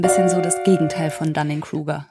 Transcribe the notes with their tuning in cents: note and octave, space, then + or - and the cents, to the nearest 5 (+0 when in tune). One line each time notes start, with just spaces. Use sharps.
F#4 +0 D5 +0 F5 +0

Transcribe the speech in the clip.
bisschen so das Gegenteil von Dunning-Kruger.